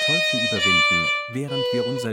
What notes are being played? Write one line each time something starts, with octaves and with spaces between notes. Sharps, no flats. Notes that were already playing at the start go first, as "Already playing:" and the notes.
Already playing: D#5
D5
B4